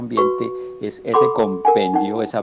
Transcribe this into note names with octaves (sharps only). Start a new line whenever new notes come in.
F#4 B4 C#6
A4 F#5 B5 C6 D6
A#4 F#5 G#5
D#4 F#5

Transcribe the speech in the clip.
ambiente es ese compendio, esa